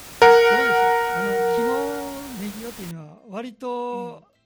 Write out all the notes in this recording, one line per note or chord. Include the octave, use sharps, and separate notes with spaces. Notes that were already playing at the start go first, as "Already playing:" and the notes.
A#4 F#5